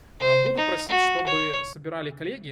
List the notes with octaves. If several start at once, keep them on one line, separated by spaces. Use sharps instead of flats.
C5
D#4
F#4
C#5